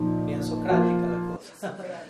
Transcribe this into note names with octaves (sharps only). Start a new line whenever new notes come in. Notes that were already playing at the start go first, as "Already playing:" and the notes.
Already playing: A#2 F3 D#4
F3 A#3 F4